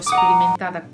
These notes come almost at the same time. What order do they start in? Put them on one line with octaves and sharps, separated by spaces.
D6 D#6 F#5 D#5 A#5